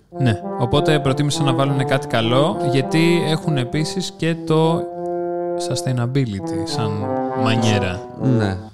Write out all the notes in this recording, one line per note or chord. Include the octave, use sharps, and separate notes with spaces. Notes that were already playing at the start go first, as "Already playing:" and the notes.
F3
G3
F3
D3
E3
D3
E3
F3
G3
F3
G3
E3
F3
F3
E3
D3
C3
C3
B2
A2